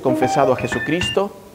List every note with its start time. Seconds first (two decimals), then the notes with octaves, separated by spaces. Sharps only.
0.08 D#4
0.22 G5
0.43 D#5
0.59 D#7
0.72 A6
1.01 F7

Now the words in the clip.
confesado a Jesucristo